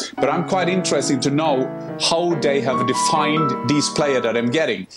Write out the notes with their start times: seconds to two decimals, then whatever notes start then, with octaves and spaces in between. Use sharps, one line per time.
0.18 C#3 F#5
0.61 E3 A3
1.03 C#3
1.45 E3 A3
1.88 D#3
2.30 G3 A#3
2.73 D#3 C#6
2.94 B5
3.15 G3 A#3 C#6
3.37 E6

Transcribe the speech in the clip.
But I'm quite interested to know how they have defined these players that I'm getting.